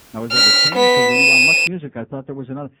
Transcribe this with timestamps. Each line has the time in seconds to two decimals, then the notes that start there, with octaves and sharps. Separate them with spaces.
0.33 F6 B6
0.76 B3 B6
1.12 D#7 E7